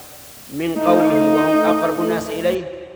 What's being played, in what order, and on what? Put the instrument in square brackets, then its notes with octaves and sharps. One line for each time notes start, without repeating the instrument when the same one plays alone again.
[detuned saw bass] A3 [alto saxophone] D#4